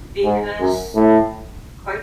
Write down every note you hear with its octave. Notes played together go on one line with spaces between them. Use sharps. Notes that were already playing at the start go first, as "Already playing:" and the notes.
G#2
F#2
A2